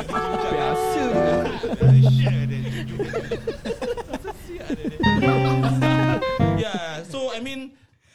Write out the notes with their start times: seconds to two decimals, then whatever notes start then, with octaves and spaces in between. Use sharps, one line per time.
0.13 F#4 A4 D6 E6 G#6
1.12 E2 F4 D5
1.82 C3 A3
5.03 D1 G#3 A#5
5.22 C3 C4 C#4 G4
5.82 D#4
6.22 C5
6.39 G1 C3 E3 A#3